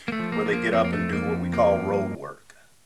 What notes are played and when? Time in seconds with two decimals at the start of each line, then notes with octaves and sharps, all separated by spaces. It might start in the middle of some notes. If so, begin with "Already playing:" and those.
0.08 A#3
0.12 A3
0.19 F3
0.32 A#3
0.46 F3
0.53 A#3
0.73 F2 A#3
0.85 A#3
0.93 A3
0.99 F2
1.13 A#3
1.26 F2
1.53 F3 A#3
1.80 G2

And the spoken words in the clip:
where they get up and do what we call road work.